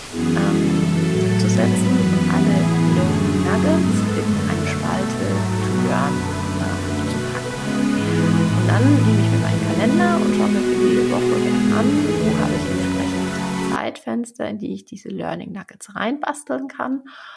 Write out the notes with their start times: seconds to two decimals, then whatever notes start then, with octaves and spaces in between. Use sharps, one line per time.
0.09 F#2 E3 B3 G#4
0.55 F#2 C#3 E3 A4
1.02 A2 F#3 A3
1.48 G#2 F#3 B3 B4
1.94 F#2 E3 B3 B4
2.40 A2 E3 B3 G#4
2.86 F#2 D3 A3
3.33 F#2 C#3 F#3 A3
3.79 G#2 G#3 B3 A4
4.25 F#2 D3 A3
4.71 B2 A3
5.17 G#2 F#3 A3
5.63 B2 F#3 B3 B4
6.09 F#2 D3 A3 B4
6.55 F#2 D3 A3
7.01 B2 A3 B4
7.48 C#3 G#3 B3
7.94 G#2 E3 G#3 B3
8.40 A2 G#3 B3 B4
8.86 A2 E3 A3
9.32 G#2 E3 A3 B4
9.78 B2 G#3 B3
10.24 B2 G#3 B3 F#4
10.70 B2 G#3 B3
11.17 B2 G#3 B3 G#4
11.63 G#2 E3 A3
12.09 E2 D3 A3 B4
12.55 F#2 C#3 F#3 B4
13.01 C#3 F#3 A3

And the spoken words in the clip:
ähm, zu setzen und alle Learning Nuggets in eine Spalte to learn ähm, zu packen. Und dann nehme ich mir meinen Kalender und schaue mir für jede Woche dann an, wo habe ich entsprechend Zeitfenster, in die ich diese Learning Nuggets reinbasteln kann